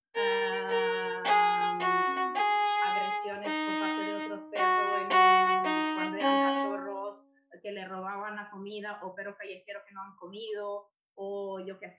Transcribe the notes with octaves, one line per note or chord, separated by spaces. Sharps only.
A#4
A#4
G#4
F#4
G#4
D#4
F#4
F#4
D#4
C#4